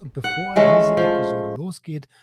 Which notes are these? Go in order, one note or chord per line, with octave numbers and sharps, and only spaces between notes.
F#5
E3 G#3 A3 C#4
F3